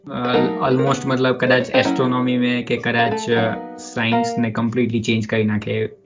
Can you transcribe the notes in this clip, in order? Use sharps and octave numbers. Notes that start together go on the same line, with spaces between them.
B4
F#3 A3 A#3 D#4 A#4
B4
A#4
B3 B4
C5
C#5
C4 C5
F#3 A#3 C#4 E4
A#3 A#4
G#4
A3 A4
A#4
F#3 A#3 B3 D#4 B4
A#3 A#4